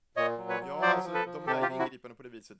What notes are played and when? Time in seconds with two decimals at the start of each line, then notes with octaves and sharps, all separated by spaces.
0.17 A#2 C#5 D#5
0.38 F#3
0.49 B4 C#5
0.60 F#3
0.81 F3 C5 D5
1.03 F3
1.14 A4 B4
1.25 F3
1.46 C3 G4 A4
1.62 F4 G4
1.68 C3
1.79 E4 F#4